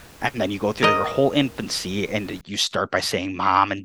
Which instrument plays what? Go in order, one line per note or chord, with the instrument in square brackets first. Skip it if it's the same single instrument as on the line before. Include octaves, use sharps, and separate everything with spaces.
[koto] A#4 D#5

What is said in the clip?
and then you go through your whole infancy and you start by saying mom and